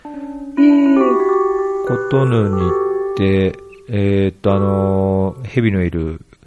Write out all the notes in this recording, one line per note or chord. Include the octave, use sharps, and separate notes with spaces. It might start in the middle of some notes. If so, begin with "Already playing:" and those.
D4
C#4
E4
D4
E4
G4
F#4
F#4
G4
G4
G4 B4
B4
F#4 A4
A4
G4
F#4
G4
F#4 A4